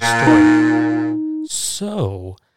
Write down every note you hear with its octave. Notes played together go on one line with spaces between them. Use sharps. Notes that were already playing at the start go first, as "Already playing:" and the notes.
Already playing: A#2
D#4